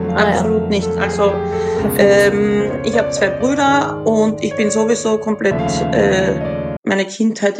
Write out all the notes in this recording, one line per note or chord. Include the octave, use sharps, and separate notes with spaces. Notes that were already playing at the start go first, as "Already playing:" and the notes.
Already playing: F2 D3 F#3 A3
F5
E5
A#4
A4
G#4
G#4
G4
A4
A4
C#2 B2 G#3 A#4
A#4
A#4
C5
C#5
D5
D#5
D5
G#2 D#3 G#3
C#5
D5
D#2 C#3 F3 A3 E5
F5
E5
F5
D#5
C#5
D#5
D5